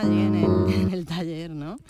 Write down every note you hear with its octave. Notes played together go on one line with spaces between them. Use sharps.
G#2
F#2